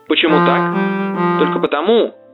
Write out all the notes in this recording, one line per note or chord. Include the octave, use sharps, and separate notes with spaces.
F3
G3
F3